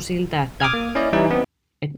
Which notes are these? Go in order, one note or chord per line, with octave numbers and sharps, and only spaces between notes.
D6 D#6 F6 G#6
A#3
C#4 E4 D5 D#5
E3 G3 C#4 D#4 E4
B3 C4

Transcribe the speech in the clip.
siltä, että, että